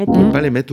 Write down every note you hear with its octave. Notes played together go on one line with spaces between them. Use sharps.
C#2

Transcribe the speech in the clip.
vous pouvez Mm. pas les mettre